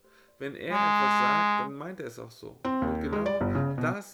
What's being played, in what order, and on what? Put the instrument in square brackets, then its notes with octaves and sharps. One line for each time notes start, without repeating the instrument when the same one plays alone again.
[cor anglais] G#3
[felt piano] C4
D#2
G#3
D5
G1
C#3
B2